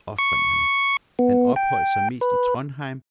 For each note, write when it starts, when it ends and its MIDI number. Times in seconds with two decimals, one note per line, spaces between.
0.19 0.97 85
1.19 1.53 59
1.56 2.09 79
2.21 2.54 71